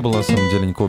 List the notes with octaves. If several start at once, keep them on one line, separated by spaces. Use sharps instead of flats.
F4
B4
A#3
B4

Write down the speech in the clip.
было на самом деле никакого